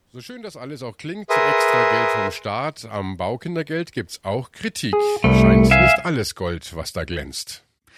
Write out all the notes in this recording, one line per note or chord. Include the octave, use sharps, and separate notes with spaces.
G#4 A#4 B4 E5 C6 D#6
G#4
C2 G3 A3
E5 F5 G#5